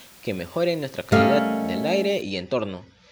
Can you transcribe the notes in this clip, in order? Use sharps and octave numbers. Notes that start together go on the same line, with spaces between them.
G3 A3 C#4 A#4 D#5 F5